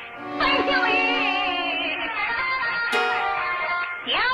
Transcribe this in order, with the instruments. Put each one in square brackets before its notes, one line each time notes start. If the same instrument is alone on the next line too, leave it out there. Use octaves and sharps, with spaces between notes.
[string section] C#4 D4 F#4
[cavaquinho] F#4 G#4 A#4 D#5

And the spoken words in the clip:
本姓于，脚